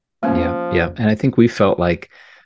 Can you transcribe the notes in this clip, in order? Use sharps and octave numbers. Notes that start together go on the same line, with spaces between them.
F3 A3 A#3 C#4